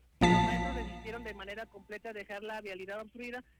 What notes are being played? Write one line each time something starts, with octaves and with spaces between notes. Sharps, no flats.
A#1 F3 A5 B6